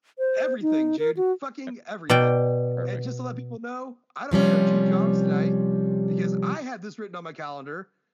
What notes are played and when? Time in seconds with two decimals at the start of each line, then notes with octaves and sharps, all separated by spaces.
0.19 C5
0.62 D#4
0.99 A#4
1.17 F#4
2.10 B2 D5 G5
4.31 C3 F3 G3 C#4